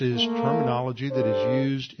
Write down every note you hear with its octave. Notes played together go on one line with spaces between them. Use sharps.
A3 A#3
D4 G4 A4 C5